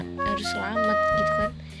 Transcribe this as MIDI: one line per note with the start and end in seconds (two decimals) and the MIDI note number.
0.18 0.37 73
0.45 0.68 77
0.75 1.46 75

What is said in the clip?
harus selamat gitu kan.